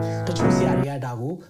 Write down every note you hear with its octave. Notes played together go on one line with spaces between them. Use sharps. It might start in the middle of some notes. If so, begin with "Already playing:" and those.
Already playing: A2 E3
C#2 B2 F#3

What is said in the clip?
တချို့ဆရာတွေကဒါကို